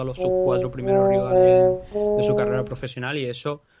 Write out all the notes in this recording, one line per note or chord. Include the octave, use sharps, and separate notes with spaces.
F#3
G3
F#3
G#3